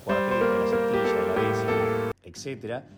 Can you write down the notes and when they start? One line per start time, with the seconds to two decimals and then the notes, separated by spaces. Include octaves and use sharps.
0.09 G3 C5
0.31 C5
0.41 A#3 A#4
0.72 A#3 A#4
0.94 G4
1.04 A#3 A4
1.36 A2 G4
1.68 A#3 A4